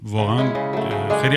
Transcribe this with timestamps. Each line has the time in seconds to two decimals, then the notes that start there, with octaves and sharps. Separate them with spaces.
0.18 C#3
0.38 G#3 C#4 E4
0.55 C#3
0.73 F#3 A3
0.91 C#3
1.10 G#3 D4 G#4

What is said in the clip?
واقعا خیلی